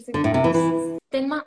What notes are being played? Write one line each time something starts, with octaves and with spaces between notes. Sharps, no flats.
D3
A2
C3
E3
E3